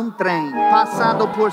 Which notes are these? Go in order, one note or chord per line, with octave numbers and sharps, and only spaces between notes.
A#5
A#3 D#4 G#4 G#5
A2 D#3 E3 G3 B3 C4